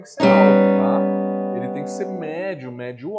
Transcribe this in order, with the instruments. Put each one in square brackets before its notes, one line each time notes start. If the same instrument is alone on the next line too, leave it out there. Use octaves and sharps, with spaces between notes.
[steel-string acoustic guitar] G3 B3 C#4 D#4